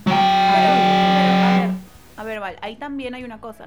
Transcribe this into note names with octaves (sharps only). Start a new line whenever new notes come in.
F#3 G5